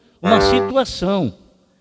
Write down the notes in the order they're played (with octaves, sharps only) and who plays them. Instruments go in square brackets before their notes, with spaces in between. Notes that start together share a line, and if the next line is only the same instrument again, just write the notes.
[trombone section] G2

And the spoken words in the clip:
uma situação.